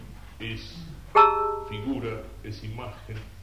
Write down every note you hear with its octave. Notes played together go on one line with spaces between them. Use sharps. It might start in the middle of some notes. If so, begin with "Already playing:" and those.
G4 G#4 D#5 A5 A#5 E6